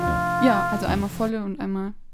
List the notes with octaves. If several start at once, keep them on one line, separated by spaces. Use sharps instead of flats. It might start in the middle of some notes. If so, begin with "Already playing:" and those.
Already playing: C3 F3 D4 F4
A3
A3
A3
F3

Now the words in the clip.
Ja. Ja, also ja. einmal volle und einmal